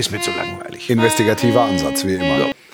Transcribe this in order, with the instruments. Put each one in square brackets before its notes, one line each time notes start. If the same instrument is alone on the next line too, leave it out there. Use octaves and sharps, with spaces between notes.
[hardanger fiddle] F4
D#4
C#4
C#4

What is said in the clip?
ist mir zu langweilig. Investigativer Ansatz, wie immer. So.